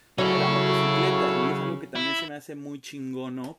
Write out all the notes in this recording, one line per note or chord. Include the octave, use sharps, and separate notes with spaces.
F#3 C#4 E4 F#4 G#4 A4
E4